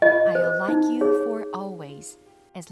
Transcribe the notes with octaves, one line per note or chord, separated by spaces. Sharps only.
F4 D#5
C5
D#4
G#4 C#5